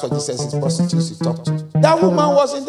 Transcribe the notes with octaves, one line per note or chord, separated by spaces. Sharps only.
D3
D3
D3
E3
F3
E3
E3
D#3
D#3
F#3
F3
E3
F3